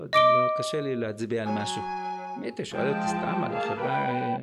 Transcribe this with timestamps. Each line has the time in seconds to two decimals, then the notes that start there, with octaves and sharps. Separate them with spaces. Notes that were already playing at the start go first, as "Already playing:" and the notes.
0.13 D#5 D6 D7 G7
1.45 F#3 G#5
2.72 F3 G#3 G5 A5
3.51 A#3 G#4 F5 A5
3.80 B4 G5 B5